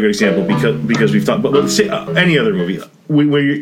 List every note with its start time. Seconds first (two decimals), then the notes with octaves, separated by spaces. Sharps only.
0.22 E4 A4 B4 C5 D5 E5
0.49 D3 A#3 C4 B5 D6
0.93 D3 G#3
1.53 G3 E4 G4 G#4 D6
2.07 E3 G#4
2.59 C5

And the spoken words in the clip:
good example because because we've thought, but well, say uh, any other movie where you,